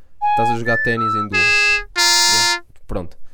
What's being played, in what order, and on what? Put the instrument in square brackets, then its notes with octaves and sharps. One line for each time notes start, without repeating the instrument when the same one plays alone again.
[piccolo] G#5
A6
E6
[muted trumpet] G#4 [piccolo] E7
[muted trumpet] F4 [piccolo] A#5